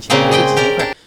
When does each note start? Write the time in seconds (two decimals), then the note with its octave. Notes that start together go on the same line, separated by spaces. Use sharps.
0.10 A#2 C#3 A#3 C4 G#4
0.31 G#4 D#5 G5 B5
0.57 G4 A#4 D5 A#5
0.79 D4